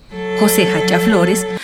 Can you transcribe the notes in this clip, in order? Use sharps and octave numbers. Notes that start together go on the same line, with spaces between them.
F#3 A4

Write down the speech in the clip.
José Hacha Flores